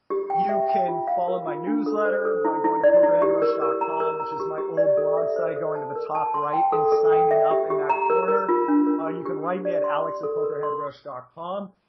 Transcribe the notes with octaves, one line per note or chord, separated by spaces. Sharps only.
G4
G5
E5
G5
F4
F5
A#4
F4
D4
A4
C5
A4
E4
E4
D5
E4
G4
A#4
A#4
A#5
A#4
A#5
G4
G4
D5
A4
E5
C5
A4
A5
A#4
A5
C6
G5
A4
A4
G5
E5
G4
G4
A#5
A#4
A#4
F4
D4
A#4
G4
G4
A#4
D5
C6
C6
A4
A#4
C6